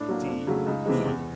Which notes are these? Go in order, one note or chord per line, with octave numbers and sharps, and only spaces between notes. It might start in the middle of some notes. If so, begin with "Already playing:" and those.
Already playing: A2 D4
F#3 A#3
F2
C#3 F#3 A3
C#2 D#4
C3 E3 G#3
E2